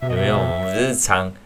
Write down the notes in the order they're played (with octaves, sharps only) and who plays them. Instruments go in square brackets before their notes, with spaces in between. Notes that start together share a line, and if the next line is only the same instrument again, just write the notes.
[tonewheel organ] B2 [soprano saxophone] E5
[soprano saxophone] D#5
E5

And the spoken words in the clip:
有没有？我们日常。